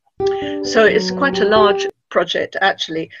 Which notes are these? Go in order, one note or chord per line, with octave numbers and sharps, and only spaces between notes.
G4
D4
B3
F#3
B3
G4
G4